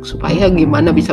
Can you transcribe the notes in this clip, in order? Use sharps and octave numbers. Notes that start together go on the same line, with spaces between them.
G#1
D#3 F3 G#3 B3
E1 A1 F2
E3 F#3 C4 C#4
A2
E2 F3 A#3